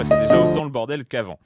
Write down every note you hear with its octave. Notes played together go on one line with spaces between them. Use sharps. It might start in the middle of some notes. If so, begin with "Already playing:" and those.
Already playing: D2
D#5
D3 F3 D#5